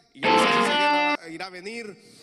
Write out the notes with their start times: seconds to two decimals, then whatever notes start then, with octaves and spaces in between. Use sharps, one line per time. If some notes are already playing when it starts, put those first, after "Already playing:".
0.24 G#2 A4
0.38 G#3 A#3
0.66 D4